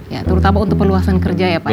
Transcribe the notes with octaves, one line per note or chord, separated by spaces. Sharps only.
E2
F2
E2
E2
F2
E2
F2
G2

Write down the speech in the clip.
Ya, terutama untuk perluasan kerja ya Pak.